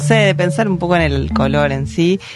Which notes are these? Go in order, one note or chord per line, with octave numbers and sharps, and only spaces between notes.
D3
C#5
D#2
A3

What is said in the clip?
sé, de pensar un poco en el color en sí.